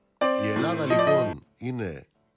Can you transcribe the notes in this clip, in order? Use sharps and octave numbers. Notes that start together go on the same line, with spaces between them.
C4 D5
A2
F3 D#5
D5
D#5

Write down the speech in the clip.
Η Ελλάδα λοιπόν είναι